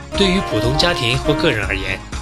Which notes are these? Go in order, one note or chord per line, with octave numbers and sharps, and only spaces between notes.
D#4
F4
G3 A#3
D#4
G4
A#2 F4
G3 A#3 D#4